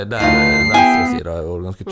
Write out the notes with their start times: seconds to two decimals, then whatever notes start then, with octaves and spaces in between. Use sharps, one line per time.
0.20 D2 A2 D#4 F4 C7
0.74 B3 E4 G4 G5 G#5